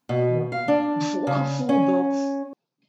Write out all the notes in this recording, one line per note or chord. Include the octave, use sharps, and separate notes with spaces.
B2
F5
D4
C#3
C#4